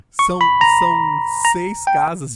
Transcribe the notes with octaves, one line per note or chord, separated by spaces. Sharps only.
C#6
B5
A#5
A#5
G5